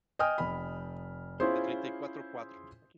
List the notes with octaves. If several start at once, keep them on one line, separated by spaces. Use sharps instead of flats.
D#5 G5 G#5 D#6 F6
F1 B5
C#4 E4 F4 G#4 C5